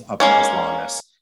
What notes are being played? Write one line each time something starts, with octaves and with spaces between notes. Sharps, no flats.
G#3 A#3 C#4